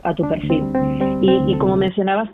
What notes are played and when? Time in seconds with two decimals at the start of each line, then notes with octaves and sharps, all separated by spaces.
0.23 D2 D4
0.43 D2
0.50 C4
0.62 G3
0.75 C4
0.82 D2
1.01 G3 C4
1.21 C3
1.28 C4
1.40 D2
1.53 A4
1.60 C3